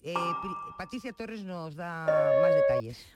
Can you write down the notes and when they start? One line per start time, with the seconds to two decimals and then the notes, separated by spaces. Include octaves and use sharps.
0.16 A#5 D6
2.08 C#5 D#5